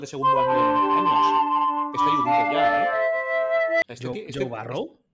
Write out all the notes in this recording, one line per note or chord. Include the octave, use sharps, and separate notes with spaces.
C5 C6
B5
D4 A5 C6
G4
D4
D4
D4
D4 B5 D6
D4 F5 A5
A4 D5 F5
D5 F5
C5
E5
C5
A4
E4